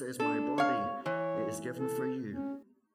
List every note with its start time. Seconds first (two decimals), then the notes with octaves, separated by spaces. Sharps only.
0.20 D4 A4
0.58 C#5 F5
1.06 E3 C#5
1.78 A4
2.34 C#4